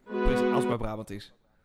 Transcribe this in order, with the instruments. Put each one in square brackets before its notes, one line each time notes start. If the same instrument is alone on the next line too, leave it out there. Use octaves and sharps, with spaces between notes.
[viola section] G#3 B3 F#4 B4